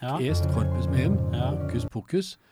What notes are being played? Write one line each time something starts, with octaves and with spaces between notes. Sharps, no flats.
E4
F2
C#3
G#5
C6
A#2
G#2
D3
D5
C#4
A1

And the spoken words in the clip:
Ja. est corpus meum. Ja. Hokus pokus.